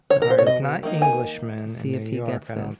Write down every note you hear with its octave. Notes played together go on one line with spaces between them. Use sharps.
C#5
A#4
C5
C#5
D#5
D#3 A#3 D#4
G#5